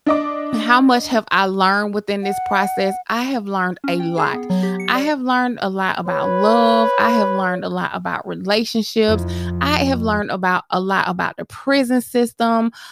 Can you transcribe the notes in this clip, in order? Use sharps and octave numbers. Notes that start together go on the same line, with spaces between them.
D4 D#5 D6
F#5
C#4
G5
G#4
B3
F#3
G4
C#7
D5
B4 C#5
F2 F3 E4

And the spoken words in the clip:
how much have I learned within this process? I have learned a lot. I have learned a lot about love. I have learned a lot about relationships. I have learned about a lot about the prison system.